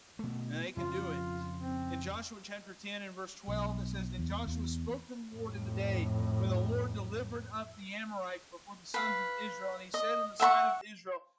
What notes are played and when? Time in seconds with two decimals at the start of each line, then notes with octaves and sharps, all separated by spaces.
0.19 B2 A3
0.77 F2 C#3 F4
1.59 C4
3.48 B1
4.19 E2
4.47 E2
5.32 F2 A2
8.94 B4 F5
9.94 D#5
10.40 E5 F#5 B5 C#6